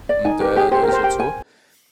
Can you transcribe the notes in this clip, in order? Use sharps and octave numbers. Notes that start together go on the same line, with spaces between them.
D5
D#4 G#5
G4 A#4
G4 G#4
G4 C5
A#4
G4 C5
G4 G5
G#5